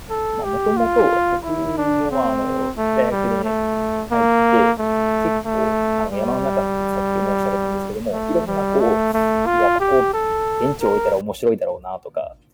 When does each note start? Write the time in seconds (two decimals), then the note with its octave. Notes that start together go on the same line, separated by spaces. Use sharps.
0.10 A4
0.44 G4
0.77 F4
1.44 E4
1.78 D4
2.11 C4
2.78 A3
3.12 G3
3.45 A3
4.12 A#3
4.79 A3
5.45 A3
6.13 G3
8.13 A3
8.47 G3
8.80 A3
9.14 A3
9.47 F4
9.80 G4
10.14 A4
10.81 A#4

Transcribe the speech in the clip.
まあ、もともと僕もまああの大学に入って結構あの山の中ってさっき申し上げたんですけどもいろんなこういやここベンチを置いたら面白いだろうなとか